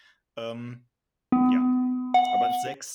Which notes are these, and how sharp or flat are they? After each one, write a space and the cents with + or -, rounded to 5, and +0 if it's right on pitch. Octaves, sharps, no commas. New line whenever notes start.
B3 +35
F#5 -15